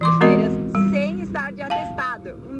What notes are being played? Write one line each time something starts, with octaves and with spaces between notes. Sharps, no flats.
E3 C6 D6
G#3 B3 C4 F#4 A#4 D#5
G3
F5 A5